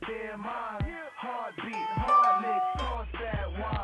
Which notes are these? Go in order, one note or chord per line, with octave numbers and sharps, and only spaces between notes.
A4
D5
F#4
C5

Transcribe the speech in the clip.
damn mine. Heartbeat, hard licks,